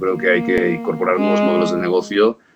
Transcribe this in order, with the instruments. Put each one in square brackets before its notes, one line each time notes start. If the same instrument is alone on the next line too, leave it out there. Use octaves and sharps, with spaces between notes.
[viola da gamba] A#3
G#3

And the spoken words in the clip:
creo que hay que incorporar nuevos modelos de negocio